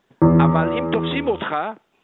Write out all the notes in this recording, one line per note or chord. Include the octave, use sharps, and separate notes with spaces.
E2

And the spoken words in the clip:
אבל אם תופסים אותך,